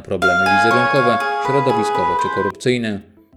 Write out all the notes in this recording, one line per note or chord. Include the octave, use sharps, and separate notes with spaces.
F5
G#5
C#5
F5
G#4
B4
G#4
B4
C5